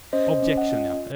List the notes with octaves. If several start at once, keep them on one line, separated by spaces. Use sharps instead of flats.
C#4 C5 D#5
C#4
D#5 F#5
F4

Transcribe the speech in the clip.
Objection ja.